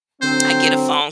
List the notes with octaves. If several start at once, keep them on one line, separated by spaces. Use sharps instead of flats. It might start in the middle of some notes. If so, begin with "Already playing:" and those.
D3 F#3 C4 C5